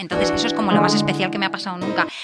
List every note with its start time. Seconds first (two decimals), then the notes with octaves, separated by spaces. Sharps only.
0.12 E3 D4 F#4
0.71 D3 G#3
1.81 D#4 E4 C5